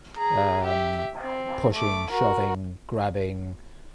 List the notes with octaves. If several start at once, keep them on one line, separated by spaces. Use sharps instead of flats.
G#4 A#5
G4 E5
C4
A3 D6
F#4 A#4